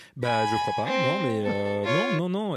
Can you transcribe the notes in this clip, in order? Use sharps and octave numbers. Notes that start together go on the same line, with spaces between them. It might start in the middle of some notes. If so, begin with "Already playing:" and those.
G#5 B5
C4
A4
F4 C#5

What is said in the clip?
Bah, je crois pas. Non, mais euh, non, non, non.